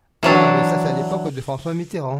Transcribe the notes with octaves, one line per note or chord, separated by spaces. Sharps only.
E3 F#3 D4